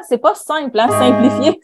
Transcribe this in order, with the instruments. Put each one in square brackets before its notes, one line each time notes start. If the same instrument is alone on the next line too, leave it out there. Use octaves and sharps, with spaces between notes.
[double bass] G#2 [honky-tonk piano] G4 G#4 [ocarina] D#5 [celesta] E5 C#6 D#6